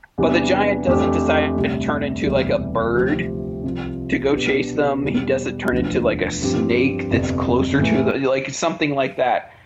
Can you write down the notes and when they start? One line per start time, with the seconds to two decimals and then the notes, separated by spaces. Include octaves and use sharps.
0.18 E2 C3 E3 G3 D4
0.87 F2 E3 A3 D4 G4
1.56 D2 C3 G3
2.25 E1 D2 C3 E3 G3
2.94 D2 C3 F3 C4 G4
3.64 C2 C3 F3
4.33 B2 B3 D4 G4
5.03 E2 B2 G3
5.71 E1 D2 D3 F3 B3
6.41 G2 F3 C4 G4
7.10 G1 F2 C3
7.80 A2 E3 A3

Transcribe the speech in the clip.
But the giant doesn't decide to turn into like a bird to go chase them. He doesn't turn into like a snake that's closer to the like something like that.